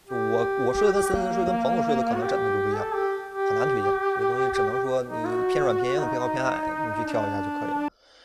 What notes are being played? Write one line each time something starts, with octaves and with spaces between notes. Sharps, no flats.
G4
A#3
F#4
G4
A4
G4
G4
D#4
F#4
D#4
D4